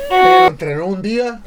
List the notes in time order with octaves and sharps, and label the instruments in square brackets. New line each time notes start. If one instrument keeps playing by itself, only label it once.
[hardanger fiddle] F#4